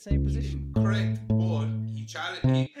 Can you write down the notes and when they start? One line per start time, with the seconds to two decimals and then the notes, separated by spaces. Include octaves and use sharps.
0.11 C#2
0.76 A2
1.30 A2
2.44 C3